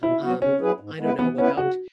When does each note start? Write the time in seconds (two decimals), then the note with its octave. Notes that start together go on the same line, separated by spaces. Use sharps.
0.02 B2 E4
0.22 F#3 B3 F#4
0.41 C#3 C#4
0.61 F#3 E4 G#4 B4
0.80 G#2
0.99 G#3 B3 E4 B4
1.19 E3 B3
1.37 B3 C#4 E4 B4
1.57 C#3 F#4